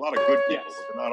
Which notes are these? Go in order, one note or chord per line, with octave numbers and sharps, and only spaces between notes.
C#5